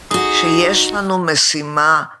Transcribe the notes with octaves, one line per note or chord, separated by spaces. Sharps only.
D#4 F#4 G#4